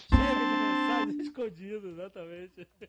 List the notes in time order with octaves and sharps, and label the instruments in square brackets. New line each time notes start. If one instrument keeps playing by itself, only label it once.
[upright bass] A#3 D4 [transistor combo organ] C4 A5